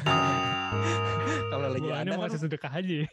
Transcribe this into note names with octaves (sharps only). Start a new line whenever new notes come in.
F#2 G5 D#6 F7
G#2 A#4